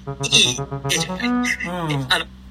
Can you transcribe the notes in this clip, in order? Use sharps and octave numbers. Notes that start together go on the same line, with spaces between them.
C#3
C#3
C#3
B2
C#3
C#3
C#3
E3
F#3
B3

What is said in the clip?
い絵じゃない、うん、 あの、